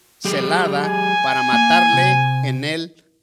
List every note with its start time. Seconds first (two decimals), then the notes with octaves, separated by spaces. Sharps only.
0.25 F#3 G4 G#4
0.82 G#5
1.53 A#3
1.93 C3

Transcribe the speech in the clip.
celada para matarle en el